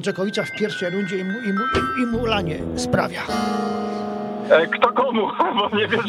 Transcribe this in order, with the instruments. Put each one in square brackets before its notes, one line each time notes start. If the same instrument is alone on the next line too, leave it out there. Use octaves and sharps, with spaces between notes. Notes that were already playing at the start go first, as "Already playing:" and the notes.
[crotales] G6
C7
F#6
A#6
F#6
G6
E6
D6
[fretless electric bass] F1
F2
E2
B3
[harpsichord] D3 G#3 A#3 F4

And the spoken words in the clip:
Dżokowicza w pierwszej rundzie i mu, i mu, i mu lanie sprawia. E, kto komu, bo nie wierzę